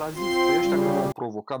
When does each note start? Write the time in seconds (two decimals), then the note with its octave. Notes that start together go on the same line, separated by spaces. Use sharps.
0.16 C4 F4 C6
0.60 C#3 G3